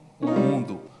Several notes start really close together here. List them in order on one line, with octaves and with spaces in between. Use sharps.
C#4 D#4 F4 G3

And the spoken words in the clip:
um mundo